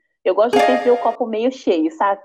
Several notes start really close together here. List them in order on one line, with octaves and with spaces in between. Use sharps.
G#4 F5 D5 D#5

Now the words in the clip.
Eu gosto de sempre ver o copo meio cheio, sabe?